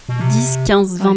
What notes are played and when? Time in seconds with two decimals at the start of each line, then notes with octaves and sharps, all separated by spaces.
0.09 B2
0.21 C3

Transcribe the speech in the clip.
10, 15, 20 Ouais.